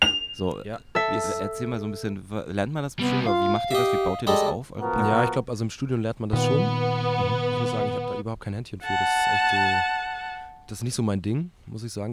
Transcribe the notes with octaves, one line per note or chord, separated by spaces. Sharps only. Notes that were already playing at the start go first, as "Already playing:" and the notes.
F7
A4 E5
C3 G3 B3
F4 F5
G4 D#5 E5
G3 G#3 A4 D#5
F3 B3 F#4 A#4
A#2 D#3 B3
F#5 A5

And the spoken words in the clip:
So, Ja, wie, erzähl mal so ein bisschen, lernt man das im Studium? Wie macht ihr das? Wie baut ihr das auf, eure Pipeline? Ja, ich glaube, also im Studium lernt man das schon. mhm. Ich muss sagen, ich habe da überhaupt kein Händchen für. Das ist echt so. Das ist nicht so mein Ding, muss ich sagen.